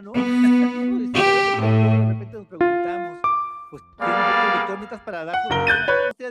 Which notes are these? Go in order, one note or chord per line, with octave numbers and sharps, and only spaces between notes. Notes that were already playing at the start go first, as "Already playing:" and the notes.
B3
G4
A2
F4
D6
G3 A#3 B3 G#4 D5 F5
F#5
F#1 A#4 G7
F#6 G6 A6 D#7
B4 C#5